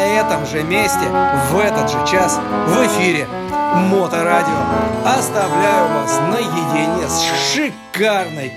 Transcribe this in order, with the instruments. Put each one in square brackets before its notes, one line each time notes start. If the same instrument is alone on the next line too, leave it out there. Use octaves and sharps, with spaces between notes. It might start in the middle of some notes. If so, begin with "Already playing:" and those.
Already playing: [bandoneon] D4
A3
A2
A2
C#4
F#3
C#4
E2
A3
D3
D4
G#2
B3
G#3
E4
G#2
B3
F#3
D4
A2
B3
G#3
C#4
E2
A3
B2
D3
D3
D4
A3
E4
C#3
B3
E3
A3
E2
E3
C#3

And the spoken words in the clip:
этом же месте, в этот же час, в эфире Моторадио. Оставляю вас наедине с шикарной